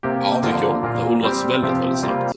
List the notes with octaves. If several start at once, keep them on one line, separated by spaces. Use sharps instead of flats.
C3 A#3 G4
D3 F3 A#3 F4
A#2 A#3 F4
G3 C4 G4
C3 F3 C4 G4
C3 G3 A#3 F4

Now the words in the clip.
Ja, det Tycker jag. Det har åldrats väldigt, väldigt snabbt.